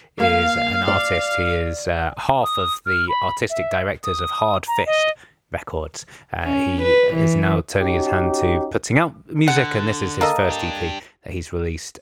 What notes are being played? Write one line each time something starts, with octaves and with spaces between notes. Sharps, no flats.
A#3 F5
D5
D#6
F6
B5
E5
D#6
A#5
D#5
C#4
B4
E3
C#4 D#4 F#4 G4
D3 F#5
A#3 A4 D#5
D4 G4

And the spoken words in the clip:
is an artist. He is uh, half of the artistic directors of Hard Fist Records. Uh, he is now turning his hand to putting out music, and this is his first EP that he's released.